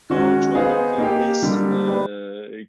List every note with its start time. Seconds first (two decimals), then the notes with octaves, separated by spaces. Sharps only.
0.10 D#3 G#3 C#4 F#4
0.55 B3 D#4 G#4 C5 F5
0.98 A#3 D#4 G4
1.42 D3 G3 A#3 D4
1.86 B3 D#4 G4 B4 D5